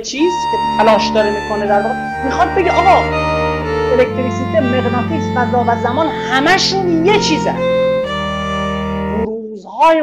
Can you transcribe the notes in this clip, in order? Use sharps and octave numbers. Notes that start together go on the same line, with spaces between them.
D2 D3 A3 A#5
A5
G5
D#2 D#3 A#3 D4
F5
D#5
A4
G2 F3 A3 F4
G4
A4
A4
D2 C3 F3
A#4
C5
D#2 D#3 G3 D5